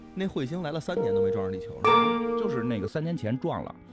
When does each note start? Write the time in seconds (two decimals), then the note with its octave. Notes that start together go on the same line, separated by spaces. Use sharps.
0.97 A#4
1.85 A#3 A4 A#5 D6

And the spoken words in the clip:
那彗星来了三年都没撞上地球是吗？不是，就是那个三年前撞了，